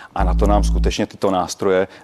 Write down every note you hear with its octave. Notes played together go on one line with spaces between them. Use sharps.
A1